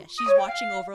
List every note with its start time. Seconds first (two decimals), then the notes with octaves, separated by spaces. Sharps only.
0.18 D#6
0.27 C#5
0.37 G5
0.47 F5